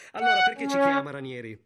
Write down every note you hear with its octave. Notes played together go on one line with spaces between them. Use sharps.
F#5
C#4